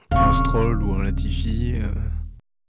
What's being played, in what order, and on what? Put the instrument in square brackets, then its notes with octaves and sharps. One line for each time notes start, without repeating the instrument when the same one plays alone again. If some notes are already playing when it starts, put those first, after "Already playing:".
[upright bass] D#1 C4 [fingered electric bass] F2 C#3 [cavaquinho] F5 C#6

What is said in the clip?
un Stroll ou un Latifi. euh,